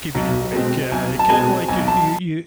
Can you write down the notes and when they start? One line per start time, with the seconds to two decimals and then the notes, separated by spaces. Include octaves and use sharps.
0.15 B1
0.53 B2 G#3 C4
0.91 B1 G#5
1.19 A5
1.30 B2 G#3 C4 G#5
1.68 B1 G#5
1.88 A5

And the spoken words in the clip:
keeping you awake. Uh, kind of like you, you,